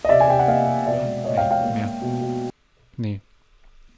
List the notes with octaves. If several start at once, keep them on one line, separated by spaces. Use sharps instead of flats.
D#5
C3 D5 E5
G#5
C3 G5
F#5
A#3 D#5 F5
C3
B2 D5 E5
G#3
B3 C#5 D#5
F5 G5
G#3
F5 G5
A#3
A#3
B2
B2